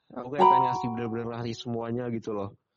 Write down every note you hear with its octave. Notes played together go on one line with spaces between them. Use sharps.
F#4 G5 A#5 B5